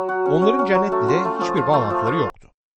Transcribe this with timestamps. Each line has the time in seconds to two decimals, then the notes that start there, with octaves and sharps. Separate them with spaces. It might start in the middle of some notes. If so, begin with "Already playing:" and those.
Already playing: F#3
0.09 F#4
0.26 C#4
0.42 C#4
0.59 C#4
0.75 F#3
0.92 A3
1.08 F4
1.25 A3
1.41 F3
1.57 F4
1.73 A3
1.90 F3
2.07 F4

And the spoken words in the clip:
Onların cennet ile hiçbir bağlantıları yoktu.